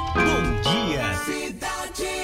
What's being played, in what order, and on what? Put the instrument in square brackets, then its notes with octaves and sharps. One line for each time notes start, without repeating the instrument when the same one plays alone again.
[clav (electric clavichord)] E2 F4 [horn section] G#4 [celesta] D#6 G6 D7
[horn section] E3 [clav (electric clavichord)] A#3 G#4 C#5 [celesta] F#7 G7
[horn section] D4